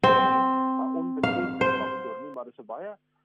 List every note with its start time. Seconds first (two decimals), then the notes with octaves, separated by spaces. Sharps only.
0.03 C4
1.23 F5
1.61 C5